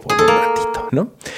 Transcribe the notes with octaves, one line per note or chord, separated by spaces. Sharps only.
G#4
A4
A#3